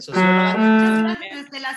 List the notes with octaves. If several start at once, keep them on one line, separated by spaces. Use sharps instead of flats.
F#3
A3